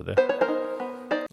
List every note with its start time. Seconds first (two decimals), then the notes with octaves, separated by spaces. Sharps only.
0.17 B3 C5
0.29 C#5
0.41 A#4 C5
0.48 D#4
0.80 B3
1.11 D#4 C5 D5